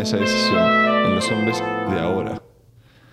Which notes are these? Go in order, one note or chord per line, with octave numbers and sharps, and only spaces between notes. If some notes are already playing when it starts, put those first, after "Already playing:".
Already playing: B2 A3
C5
E5
D5
A2 F3 B3 C5
A4
F4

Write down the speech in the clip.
esa decisión en los hombres de ahora.